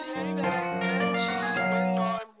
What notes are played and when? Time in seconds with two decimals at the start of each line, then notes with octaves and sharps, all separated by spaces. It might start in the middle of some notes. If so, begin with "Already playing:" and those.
Already playing: D#4
0.16 F#2
0.43 F3 F4
0.62 F#4
0.72 F#2
0.81 A#4
1.00 A#3 D5
1.14 F5
1.28 B1 F#4
1.42 G#4
1.56 F#3 F5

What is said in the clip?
E ainda era grandíssimo, enorme.